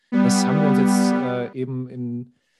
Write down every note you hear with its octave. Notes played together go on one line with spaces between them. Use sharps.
G3 B3